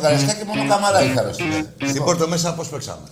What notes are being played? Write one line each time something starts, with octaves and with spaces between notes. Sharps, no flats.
C#3
C#3
C3
F3
D#3
C#3